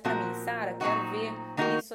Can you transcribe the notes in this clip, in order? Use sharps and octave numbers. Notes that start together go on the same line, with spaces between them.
A#2 F3 C4 F#4 A#4
A#2 F#3 C4 D#4 F#4
D#3 A#3 D#4 F#4 A#4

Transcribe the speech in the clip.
para mim, Sara, quero ver isso